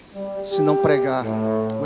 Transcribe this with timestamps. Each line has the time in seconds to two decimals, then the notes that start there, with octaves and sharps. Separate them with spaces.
0.14 G3
0.49 G4
1.20 A2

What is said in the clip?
se não pregar o